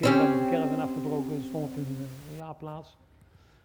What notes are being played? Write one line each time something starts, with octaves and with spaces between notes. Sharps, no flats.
C4 C#4 G4